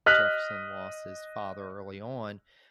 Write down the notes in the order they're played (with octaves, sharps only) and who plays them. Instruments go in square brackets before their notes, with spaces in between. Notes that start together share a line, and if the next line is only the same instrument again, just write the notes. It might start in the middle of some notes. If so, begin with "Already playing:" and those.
[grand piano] D#5 F6 F#6 B6